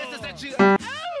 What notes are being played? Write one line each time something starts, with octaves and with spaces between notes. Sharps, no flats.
G3